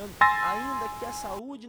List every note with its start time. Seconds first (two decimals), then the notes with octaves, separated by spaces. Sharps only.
0.21 G#5 C6 E6 A6 A#6